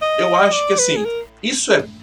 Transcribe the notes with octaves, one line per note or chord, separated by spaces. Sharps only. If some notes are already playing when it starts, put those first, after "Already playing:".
D#5
D5
B4
G#4
A#4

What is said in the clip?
eu acho que assim, isso é,